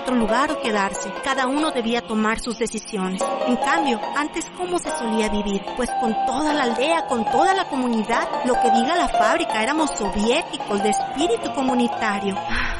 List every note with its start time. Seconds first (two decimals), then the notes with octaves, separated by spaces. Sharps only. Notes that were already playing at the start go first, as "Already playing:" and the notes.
Already playing: F#3 A#3 C#4
0.21 D#5
0.28 E5
0.36 D#5
0.48 C#5
0.65 C5
0.75 C#5
0.95 B4
1.16 C5
1.32 C5
1.37 C#5
1.57 A3 C#4
1.62 F3
3.21 D#3 G3 C4 C#5
3.41 D#5
3.62 G#5
3.78 G#5
3.83 A5
4.03 A#5
4.85 D#3 G3 C4 D#4
5.67 A5
5.88 G5
6.08 G5
6.28 G#5
6.49 G3 B3 D#4 A5
6.70 A5
6.84 A5
6.91 G#5
7.11 G#5
7.27 G#5
7.31 G5
7.52 A5
7.73 A#5
7.93 A5
8.13 E3 A3 D4 A#5
8.33 A5
8.54 G5
8.65 G5
8.76 F#5
8.95 F5
9.14 F5
9.23 E5
9.50 A5
9.78 F3 G#3 C#4
10.05 A#5
10.24 A#5
10.32 A5
10.60 G#5
10.71 G#5
10.80 G5
11.00 F#5
11.21 F5
11.41 F#3 A#3
11.68 G#5
11.92 F#5
11.97 G5
12.36 G#5